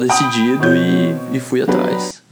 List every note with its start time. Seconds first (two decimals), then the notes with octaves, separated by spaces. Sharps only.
0.10 G5 B5 D#6
0.59 B2 C4 F#4 C#5 G6
1.68 F#3 B3 D4 G4 B4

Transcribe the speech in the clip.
decidido e, e fui atrás.